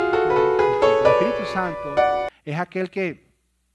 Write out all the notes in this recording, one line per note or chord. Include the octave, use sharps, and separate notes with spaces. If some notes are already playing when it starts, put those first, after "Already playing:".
Already playing: F4 F#4 G#4
F#4 A4
B4
F#4 A4
G#4 B4
A4 C#5
B4 D5
D5 F#5